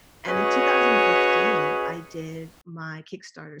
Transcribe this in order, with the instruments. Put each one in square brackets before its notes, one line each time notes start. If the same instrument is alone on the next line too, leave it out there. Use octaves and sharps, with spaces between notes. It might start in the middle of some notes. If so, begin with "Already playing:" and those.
[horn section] C#4 F#4 G#4 B4 C#5 D#5